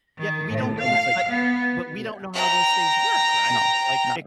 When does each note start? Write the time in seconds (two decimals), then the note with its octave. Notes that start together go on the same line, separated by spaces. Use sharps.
0.18 D#3
0.49 A2
0.79 F5
1.29 B3
2.34 G5 A#5